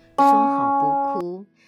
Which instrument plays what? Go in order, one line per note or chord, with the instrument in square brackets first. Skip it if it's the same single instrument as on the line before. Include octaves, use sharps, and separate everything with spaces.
[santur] C#4